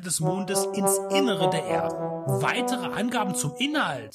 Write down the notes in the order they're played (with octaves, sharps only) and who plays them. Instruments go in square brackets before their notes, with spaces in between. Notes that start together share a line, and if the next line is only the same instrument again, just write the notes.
[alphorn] F#3
G3
G3
G3
F#3
E3
E3
G3
B3
B3
C#4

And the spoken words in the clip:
des Mondes ins Innere der Erde. Weitere Angaben zum Inhalt